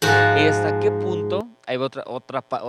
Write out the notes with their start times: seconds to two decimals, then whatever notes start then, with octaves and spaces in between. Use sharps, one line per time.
0.02 G#2 F3 F#4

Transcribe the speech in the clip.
¿Y hasta qué punto, hay otra, otra,